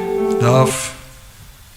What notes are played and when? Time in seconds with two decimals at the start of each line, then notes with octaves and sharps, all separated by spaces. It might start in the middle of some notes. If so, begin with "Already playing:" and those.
Already playing: F#3 A#3 G4 A4
0.18 A3